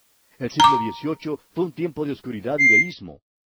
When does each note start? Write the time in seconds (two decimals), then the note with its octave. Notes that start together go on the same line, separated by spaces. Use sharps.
0.60 A#5 D6
2.59 C7